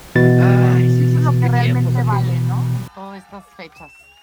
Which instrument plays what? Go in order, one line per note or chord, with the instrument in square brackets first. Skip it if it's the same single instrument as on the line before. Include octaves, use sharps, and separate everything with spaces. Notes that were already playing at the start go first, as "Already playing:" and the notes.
[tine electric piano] B2 E3 A6